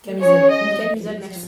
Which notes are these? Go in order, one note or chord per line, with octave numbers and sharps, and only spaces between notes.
C#4 G#4 C#5
D#5